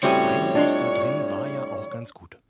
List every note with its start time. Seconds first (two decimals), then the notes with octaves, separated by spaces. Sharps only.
0.03 A2 C#3 G3 C4 F#4 C#5 G#5
0.55 D4 F4 D#5 C6